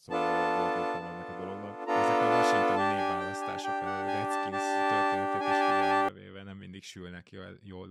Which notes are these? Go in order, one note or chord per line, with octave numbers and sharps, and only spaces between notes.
B3 D4 F4 A4 A5
B3 D4 F4 A4
B3 D4 F4 A4 A#5
A5
D4 G4 A5
G#5
G5
G#5
G#5
D4 G4 G5
F#5
G#5
A5
D4 G4 A5
D4 G4 G#5
A5
G#5
A5
G#5
A5